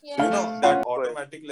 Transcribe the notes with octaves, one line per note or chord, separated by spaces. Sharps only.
A3 F5
C#4 F4 F#5